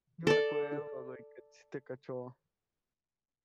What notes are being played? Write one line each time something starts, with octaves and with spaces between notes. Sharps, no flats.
A4 D5